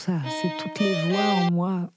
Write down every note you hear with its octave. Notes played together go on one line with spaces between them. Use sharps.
D#4
D5 D#5
G4 C5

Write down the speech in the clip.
ça. C'est toutes les voix en moi.